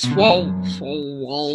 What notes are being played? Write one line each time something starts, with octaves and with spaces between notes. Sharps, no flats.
B2
D3
G2
E2
F#2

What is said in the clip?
Swole, Swole, Whoa.